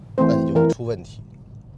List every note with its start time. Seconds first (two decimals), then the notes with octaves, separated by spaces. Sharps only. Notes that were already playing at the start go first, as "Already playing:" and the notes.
0.18 E3 A3 C4 C5
0.55 E3 A#4